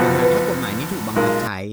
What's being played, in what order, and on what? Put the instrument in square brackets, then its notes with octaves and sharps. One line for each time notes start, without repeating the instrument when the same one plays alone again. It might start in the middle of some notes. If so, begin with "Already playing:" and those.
Already playing: [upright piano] F#1 F2 F3 B3 F#4
[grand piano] B4
[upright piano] B1 A#2 G#3 [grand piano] A#4